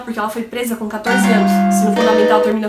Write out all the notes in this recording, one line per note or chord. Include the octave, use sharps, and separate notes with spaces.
G3 G4 A#4 F#5
F4 C#5 F5
D#4 B4 D5 D#5